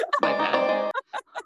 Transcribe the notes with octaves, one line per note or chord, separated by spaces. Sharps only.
G#3 D5
D#4
C4 D5
G#3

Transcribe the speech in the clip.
My bad.